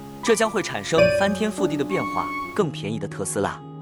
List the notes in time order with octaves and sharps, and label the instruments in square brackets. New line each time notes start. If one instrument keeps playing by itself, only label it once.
[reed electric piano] B5 D6
[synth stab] A#1 D5 D#7 [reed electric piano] F#2 C#5 G6
[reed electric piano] D4
[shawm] C#6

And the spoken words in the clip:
这将会产生翻天覆地的变化，更便宜的特斯拉。